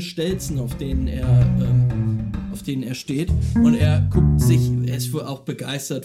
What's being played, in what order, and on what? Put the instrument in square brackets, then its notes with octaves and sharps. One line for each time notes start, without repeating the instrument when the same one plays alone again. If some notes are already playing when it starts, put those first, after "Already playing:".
[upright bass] C#3
C3
F3
D2
B2
F#3
B2
A2
G3
G3
[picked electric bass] D#1
A#3
G1
D2
B2